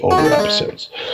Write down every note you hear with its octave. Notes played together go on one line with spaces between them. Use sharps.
F#4
D#3
A4
D4
G#3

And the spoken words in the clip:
older episodes.